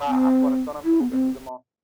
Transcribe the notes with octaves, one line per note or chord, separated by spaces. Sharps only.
C4
E4
B3
C4